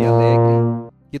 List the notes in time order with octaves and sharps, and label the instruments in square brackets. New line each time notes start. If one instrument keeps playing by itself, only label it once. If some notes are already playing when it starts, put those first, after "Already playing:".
Already playing: [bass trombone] A#2